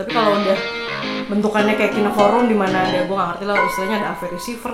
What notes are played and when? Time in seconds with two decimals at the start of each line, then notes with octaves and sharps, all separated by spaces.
0.11 D#3
0.35 G3 D#5
0.57 A#3
0.88 C#2
1.03 G#3 C4
1.58 C4 C#4 G4 A#4
1.92 A#3 D4 F#4
2.19 C5 E5 F#5
2.39 G4
2.67 C3 D#3 G#3 D#4
2.85 G#5 B5 C6
3.55 B5 C6 F#6 C7 C#7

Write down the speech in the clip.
Tapi kalau udah bentukannya kayak kina forum di mana ada gue gak ngerti lah istilahnya ada AV receiver